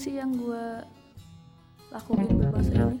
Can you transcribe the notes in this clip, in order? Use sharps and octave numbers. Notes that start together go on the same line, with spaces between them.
G3 A#3
D#1 A1 F#3
C#3
B1 F2 G#2
C#2 F#2 A#2 G3